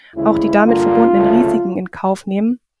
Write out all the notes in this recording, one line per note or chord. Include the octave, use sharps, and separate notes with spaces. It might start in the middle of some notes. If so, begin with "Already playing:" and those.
D2 C#3 E3 G#3 E4
G2 D3 G3 A#3 F4
D2 C#3 F#3 A3